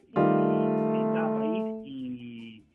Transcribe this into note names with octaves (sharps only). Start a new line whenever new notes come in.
D#3 G3 A3 F4